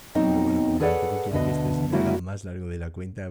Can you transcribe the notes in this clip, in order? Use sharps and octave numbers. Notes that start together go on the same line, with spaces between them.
B2 F#3 C4 D#4 D#5 G5
G#4 A4 B4 C#5 D5 F#5
D2 B2 D3 B4 D#5
C#3 G3 A3 A#3 E4 F#4